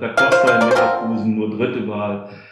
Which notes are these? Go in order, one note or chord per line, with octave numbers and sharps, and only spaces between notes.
F3 A#3 F5
C5 F5
C5 F5
A#4 D5
C5
D3 F3 C4 F4 A#4